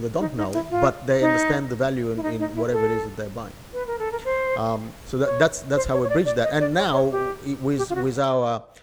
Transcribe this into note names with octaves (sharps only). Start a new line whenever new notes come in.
D#4
D#4
E4
F4
D#4
E4
D#4
D#4
E4
A4
B4
A#4
A4
A#4
C5
C#5
C5
C#5
C#5
D5
D5
D#5
D5
C#5
C#5
G4
G4
F4
F#4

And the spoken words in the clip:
they don't know, but they understand the value in, in whatever it is that they're buying. Um, so that, that's that's how we bridge that. And now with with our